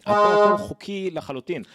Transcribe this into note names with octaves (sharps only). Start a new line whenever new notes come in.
G#3